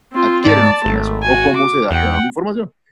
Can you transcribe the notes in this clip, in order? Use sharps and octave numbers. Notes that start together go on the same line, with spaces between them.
C4 F4
G#2 D5 A5
G#1 A3
F#4 G#5
D6
E2 F#5 G5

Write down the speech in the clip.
adquieren información o cómo se datean de información.